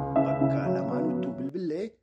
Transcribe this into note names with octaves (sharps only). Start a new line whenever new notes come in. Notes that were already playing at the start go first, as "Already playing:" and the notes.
Already playing: C#2
C#3 E5
C#3
F#3
B3
F#3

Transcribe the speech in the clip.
bakka lamaanuttuu bilbilee